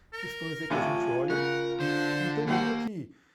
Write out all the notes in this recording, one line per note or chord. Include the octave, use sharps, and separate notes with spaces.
A#4
A1 A2 C3 F4 G#5
C#3 A#4 F#5
D3 C5
D#2 A#3 C5 F#5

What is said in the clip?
questões aí que a gente olha. Então, lembra que